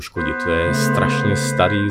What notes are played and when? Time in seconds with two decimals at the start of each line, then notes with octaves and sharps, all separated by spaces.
0.16 B3 B4 C5
0.67 C#3 A3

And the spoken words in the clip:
škodit. To je strašně starý,